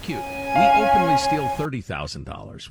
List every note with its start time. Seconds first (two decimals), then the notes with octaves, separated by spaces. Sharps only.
0.14 C#4 G#5
0.56 F5